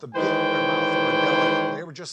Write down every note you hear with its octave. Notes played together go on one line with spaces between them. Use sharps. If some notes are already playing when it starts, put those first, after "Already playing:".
D#3 E3 G#3 C5 C#5 G5